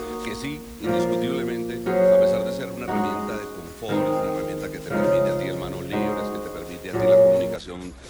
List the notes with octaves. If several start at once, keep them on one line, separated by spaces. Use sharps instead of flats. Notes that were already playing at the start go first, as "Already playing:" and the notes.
Already playing: A#3 D#4 F#4
A#2 F3 A#3
F#3 C#4 G#4 C5
G#3 D#4 F#4
D#3 G#3 C4 D#4
C#3 F3 G#3 D#4
G#3 D#4 F#4 C5
A#2 F#3 C#4 G#4